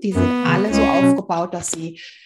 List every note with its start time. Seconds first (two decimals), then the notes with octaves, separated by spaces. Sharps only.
0.14 F#2 B3
0.43 C#3 E3 A#3
0.71 C#2 C#4
1.00 B2 F#3 C#4